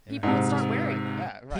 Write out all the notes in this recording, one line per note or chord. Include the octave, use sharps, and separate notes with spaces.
G#2 C3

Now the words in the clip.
people would start wearing like, them. Yeah, right.